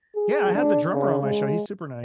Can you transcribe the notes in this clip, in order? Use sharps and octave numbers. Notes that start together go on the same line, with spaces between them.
G#4
D4
C#3
G#3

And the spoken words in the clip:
Yeah, I had the drummer on my show. He's super nice.